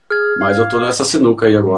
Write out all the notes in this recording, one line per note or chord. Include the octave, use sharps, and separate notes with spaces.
G#4 F6 G#6
F5